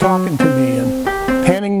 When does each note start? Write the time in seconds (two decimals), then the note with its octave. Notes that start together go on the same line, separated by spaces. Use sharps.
0.02 F#3
0.40 C4
1.07 G4
1.28 C4